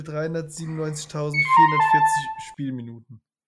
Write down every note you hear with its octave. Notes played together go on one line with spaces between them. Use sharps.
C#7
C6
A#5
C6
A5